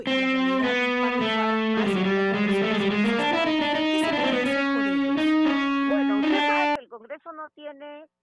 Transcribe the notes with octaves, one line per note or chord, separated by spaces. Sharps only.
C4
B3
A3
G#3
G3
F#3
G3
G#3
G3
A3
G#3
G3
G#3
A#3
D4
E4
D#4
D4
D#4
E4
D4
B3
C4
B3
C#4
D#4
C#4
D#4
D4